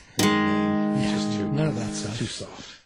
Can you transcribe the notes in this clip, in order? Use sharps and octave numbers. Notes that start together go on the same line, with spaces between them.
D#3 G#3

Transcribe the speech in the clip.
you know, name. It's just too None of that stuff. too soft.